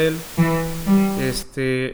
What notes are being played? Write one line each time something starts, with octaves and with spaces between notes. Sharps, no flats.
E3
G3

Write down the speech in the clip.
él, este,